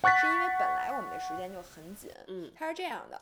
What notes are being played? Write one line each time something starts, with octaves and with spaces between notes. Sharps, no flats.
F#5 C#6 F#6 A6 B6